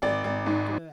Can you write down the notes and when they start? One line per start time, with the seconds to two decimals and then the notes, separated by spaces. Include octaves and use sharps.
0.02 G#1 D5
0.24 G#1
0.46 G#2